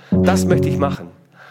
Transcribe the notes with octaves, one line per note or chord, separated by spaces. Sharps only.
F#2
C#3 F#3